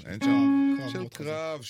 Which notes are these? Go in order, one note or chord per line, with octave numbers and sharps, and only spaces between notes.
C#4